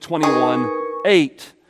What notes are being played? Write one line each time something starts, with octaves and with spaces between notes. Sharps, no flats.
D#4 G#4 A#4 B4 C#6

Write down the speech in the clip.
21 8.